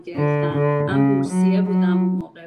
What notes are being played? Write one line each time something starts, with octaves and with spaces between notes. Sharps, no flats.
D3
D3
C#3
F#3
F#3